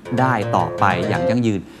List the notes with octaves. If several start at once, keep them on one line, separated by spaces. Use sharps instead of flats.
F2
A#2
A#2
F2
G#2
C3
A#2 D#3
C3 F3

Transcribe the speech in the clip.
ได้ต่อไปอย่างยั่งยืน